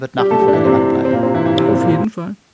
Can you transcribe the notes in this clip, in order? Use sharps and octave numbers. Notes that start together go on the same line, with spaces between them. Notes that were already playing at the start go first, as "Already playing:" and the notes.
G3 G4
A3 A4
G3 G4
D4
E3 E4
C3 C4
C4
A#2 A#3
C3 C4
E3 E4
E3 E4
A#3
C3 C4
C3 C4
A#2 A#3